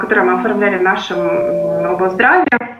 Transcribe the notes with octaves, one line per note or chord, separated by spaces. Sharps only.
B3
F4 D5
D2